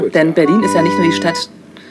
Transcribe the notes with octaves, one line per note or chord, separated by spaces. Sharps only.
F#4
G2 B4 B5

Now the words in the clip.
Gut, Denn ja. Berlin ist ja nicht nur die Stadt,